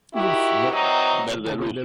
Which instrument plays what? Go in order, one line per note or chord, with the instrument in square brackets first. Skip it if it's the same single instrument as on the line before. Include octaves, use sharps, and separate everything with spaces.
[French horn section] D#3 E4 F#4 G4
E3 F#3 C4 D#4